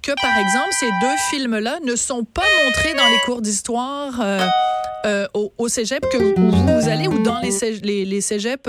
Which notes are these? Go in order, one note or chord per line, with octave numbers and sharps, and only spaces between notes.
G5 B5
D#5
C#5 B5
D#5 F#5
C5
G4
F#3
F#2
D#4
D#3
A3
F5
G3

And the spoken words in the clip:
que, par exemple, ces deux films-là ne sont pas montrés dans les cours d'histoire euh, euh, au, cégep que, où vous, vous allez ou dans les, cégeps